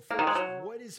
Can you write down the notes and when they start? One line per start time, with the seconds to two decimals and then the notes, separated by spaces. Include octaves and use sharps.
0.10 A#3
0.19 D#3
0.27 G#3
0.35 F#3